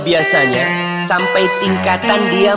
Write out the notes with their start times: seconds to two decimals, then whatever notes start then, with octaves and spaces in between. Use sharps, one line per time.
0.19 G4
0.54 F3
1.20 B4
1.67 F#2
2.03 A#3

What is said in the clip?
biasanya sampai tingkatan dia